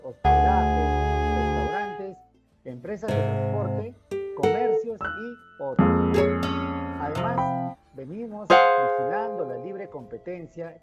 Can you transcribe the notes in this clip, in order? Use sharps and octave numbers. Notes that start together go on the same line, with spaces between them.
D2 G#4 F#5
G#2 C3
G4
A4 A#4 F#5
E6 F#6
F2 G#3 A#3
G#4 A4 C#5
C#4
C3 F3
G5 B5
G#4 C5 F5 F#5